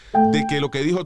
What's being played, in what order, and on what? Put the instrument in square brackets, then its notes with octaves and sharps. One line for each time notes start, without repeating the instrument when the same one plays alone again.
[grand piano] A3 G5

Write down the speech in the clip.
de que lo que dijo